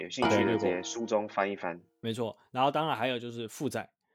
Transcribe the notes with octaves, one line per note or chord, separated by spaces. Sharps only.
E4 A#4 F5 F#5 G#5 B5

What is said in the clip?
有兴趣的在书中翻一翻，没错。然后当然还有就是负债，